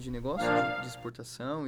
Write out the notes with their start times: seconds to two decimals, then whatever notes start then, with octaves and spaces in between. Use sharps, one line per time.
0.38 A#2 F3 A#3 D4 F5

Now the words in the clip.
de negócio de, de exportação